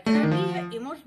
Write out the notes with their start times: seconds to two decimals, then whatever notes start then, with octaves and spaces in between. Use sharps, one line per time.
0.06 A3
0.15 D4
0.23 D#3
0.31 F3